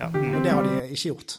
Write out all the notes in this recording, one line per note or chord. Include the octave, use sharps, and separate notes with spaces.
E3
D3 G4
C4
G3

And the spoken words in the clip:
Ja, mm. Og det har de ikke gjort.